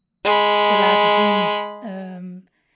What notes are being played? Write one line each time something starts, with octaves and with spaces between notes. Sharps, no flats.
G#3 B5